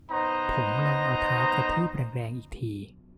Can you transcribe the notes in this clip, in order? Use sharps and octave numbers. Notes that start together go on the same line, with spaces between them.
B3 D#4 C5 D#5 A#5